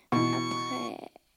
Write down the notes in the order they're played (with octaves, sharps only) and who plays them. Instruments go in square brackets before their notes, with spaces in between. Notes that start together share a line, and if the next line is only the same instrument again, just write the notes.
[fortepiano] B2 E3 [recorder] C#6